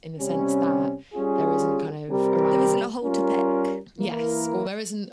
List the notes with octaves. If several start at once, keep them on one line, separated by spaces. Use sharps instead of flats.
C3 G3 C#4
G3 C#4 F4 G#4
C3 G3 C4 G4 A#4
G3 C#4 F4 A#4
E3 A#3 E4 A#4